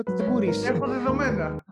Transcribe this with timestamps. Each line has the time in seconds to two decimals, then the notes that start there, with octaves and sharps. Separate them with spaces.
0.07 F#3 B4
0.20 C#5
0.27 G#1 B4
0.47 G#2 A#4
0.67 A#3 G#4
0.88 G#3
1.07 D#2 A#4
1.27 D#3 B4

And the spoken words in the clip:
ότι δεν μπορείς. Έχω δεδομένα.